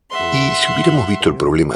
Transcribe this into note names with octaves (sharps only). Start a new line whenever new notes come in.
E5 F#5 C6